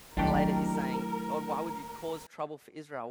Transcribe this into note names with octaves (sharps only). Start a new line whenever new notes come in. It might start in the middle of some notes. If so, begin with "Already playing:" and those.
D#3 F#3 A3 D4 E4 G4 A#4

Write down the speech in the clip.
And later he's saying, God, why would you cause trouble for Israel?